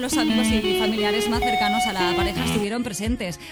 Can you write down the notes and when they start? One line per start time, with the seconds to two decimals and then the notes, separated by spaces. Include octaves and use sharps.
0.13 D#4
0.30 A3
0.64 F#4
0.98 G#4
1.42 F#5
2.00 F4
2.36 E2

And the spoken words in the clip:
los amigos y familiares más cercanos a la pareja estuvieron presentes.